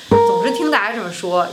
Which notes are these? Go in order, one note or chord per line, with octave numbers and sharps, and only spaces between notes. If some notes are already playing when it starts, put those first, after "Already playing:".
A#4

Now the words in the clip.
总是听大家这么说。